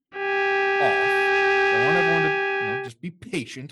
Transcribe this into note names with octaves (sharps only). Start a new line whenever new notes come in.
G4 G#5